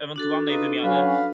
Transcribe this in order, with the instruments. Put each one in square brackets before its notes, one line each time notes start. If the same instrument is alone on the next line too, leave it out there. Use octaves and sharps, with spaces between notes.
[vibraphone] D4 F#4 A4
[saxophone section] D#4 F4 B4
[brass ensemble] F#3 C#4 [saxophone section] B4 F5